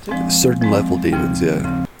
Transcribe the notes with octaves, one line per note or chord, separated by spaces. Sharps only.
F3 G#3 C4
F3 G#3 C4
D#2 C#3 F3 C4
C#3 F3 C4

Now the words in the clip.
too? Certain level demons, yeah.